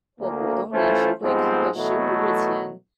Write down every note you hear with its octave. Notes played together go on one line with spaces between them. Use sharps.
D2 A#3
E3 A3 C#4 F4 A4 C5
G#2 F3 G3 G#3 B3 C4
B2 E3 F#3 A3